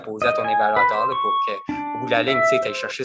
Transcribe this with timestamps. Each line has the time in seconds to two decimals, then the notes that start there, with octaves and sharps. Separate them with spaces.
0.22 D#5
0.44 G#5
0.76 B4
0.90 C5
1.12 C#6
1.69 D4
2.28 E5
2.63 C5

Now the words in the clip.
poser à ton évaluateur pour qu'au bout de la ligne, tu sais, ailles chercher